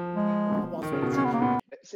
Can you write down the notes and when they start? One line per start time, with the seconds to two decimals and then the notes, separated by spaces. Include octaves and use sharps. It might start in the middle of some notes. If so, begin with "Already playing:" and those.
Already playing: F3
0.16 G#3
0.83 D#3
0.92 C#3
1.02 B2
1.12 C#3 C#4
1.24 B3
1.33 A#3
1.41 A#2 B3